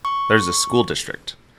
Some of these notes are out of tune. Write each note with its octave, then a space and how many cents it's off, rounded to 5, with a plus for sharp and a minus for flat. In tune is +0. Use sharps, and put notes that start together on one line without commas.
C#6 +0